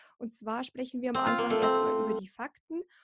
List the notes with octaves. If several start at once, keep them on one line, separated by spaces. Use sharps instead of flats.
C4
F4
A#3
A3
C4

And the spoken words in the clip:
Und zwar sprechen wir am Anfang erstmal über die Fakten